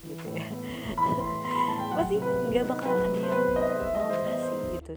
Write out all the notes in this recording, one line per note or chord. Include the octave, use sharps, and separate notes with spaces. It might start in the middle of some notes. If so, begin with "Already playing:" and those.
E3
A2
B3
A2
E3 B5
A2 C6
B3 C6
B5
A2 A5
G5
F#3 F#5
C3
B4
B3
D#4
F#3 B4
C3
C5
B3 B4
D#4 D#5
D#5
G3 E5
D#5
E3
C5
B3 D#5
C5
D#4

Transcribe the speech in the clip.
gitu ya. Pasti nggak bakal ada yang mau ngasih gitu